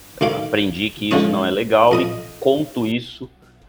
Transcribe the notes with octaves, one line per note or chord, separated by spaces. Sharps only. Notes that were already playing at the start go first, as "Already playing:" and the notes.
D2 D#3 F5 D6
G#2 D3 F3 G#3 C#4 D#6
F2 D#5 D#6